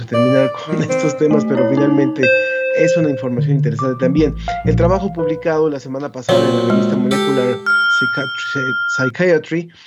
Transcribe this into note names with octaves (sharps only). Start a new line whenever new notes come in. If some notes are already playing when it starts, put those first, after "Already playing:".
D5
D#3
C4
A3
E4 C#5
D#4
C5
D3
D6
F3
A1
F5
A#1
F5
B4
A#2 F#3 C4 C#5
G#3
G4 A4
F6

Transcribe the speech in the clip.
a terminar con estos temas, pero finalmente es una información interesante también. El trabajo publicado la semana pasada en la revista Molecular Psychiatry